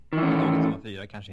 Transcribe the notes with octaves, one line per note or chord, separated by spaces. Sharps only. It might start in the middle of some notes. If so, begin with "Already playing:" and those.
D#3 E3 A3 C#4